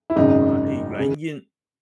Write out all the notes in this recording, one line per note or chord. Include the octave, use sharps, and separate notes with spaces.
E4
G#1 F#2 C#3 D#4
C#3